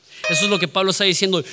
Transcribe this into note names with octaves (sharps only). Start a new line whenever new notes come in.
D#5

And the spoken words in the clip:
Eso es lo que Pablo está diciendo.